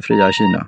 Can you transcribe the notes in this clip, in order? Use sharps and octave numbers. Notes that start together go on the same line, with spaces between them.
A#5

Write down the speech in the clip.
fria Kina.